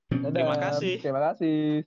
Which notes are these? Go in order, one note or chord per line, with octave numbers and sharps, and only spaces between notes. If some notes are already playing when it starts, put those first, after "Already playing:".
B2 F3 C4 C#4